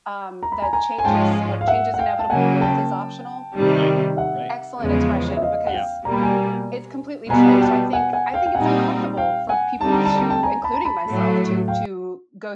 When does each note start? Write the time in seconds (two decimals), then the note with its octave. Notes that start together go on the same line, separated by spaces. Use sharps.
0.43 A#5
0.52 B5
0.62 G#5 A#5
0.73 G#5 A#5
0.99 G#5
1.04 G#2 F3 G#3 C#4 F4 G5 A5
1.61 F5
1.67 E5 F#5
1.94 F#5
1.99 F5 G5
2.19 A5
2.30 C#3 F#3 A#3 F#5 G#5
2.61 G5 A5
3.55 C3 D#3 G3
4.17 E5 F#5
4.80 E2 C#3 F3 G#3 B3
5.37 E5
5.42 D#5 F5
5.67 F#5
5.74 F5 G5
6.05 B2 G3 A#3 A#5
6.13 B5
6.22 G#5 A#5
7.30 B2 G3 B3 G#5 A#5
7.61 G5 A5
7.93 F#5 G#5
8.13 F#5 G#5
8.34 F5 G5
8.46 G5
8.55 A#2 G3 C4 D#4 F#5 G#5
9.17 F5 G5
9.49 F#5 G#5
9.80 D3 G3 C4 D#4 A5
9.92 A#5
10.05 A5
10.17 A#5
10.30 G5 A5
10.43 G#5 A#5
10.64 A5 B5
10.74 A#5
10.85 A5 B5
11.06 A2 F#3 A3
11.68 F5 G5